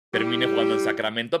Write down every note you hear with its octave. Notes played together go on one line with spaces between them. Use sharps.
G3 E4 G4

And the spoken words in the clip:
termine jugando en Sacramento,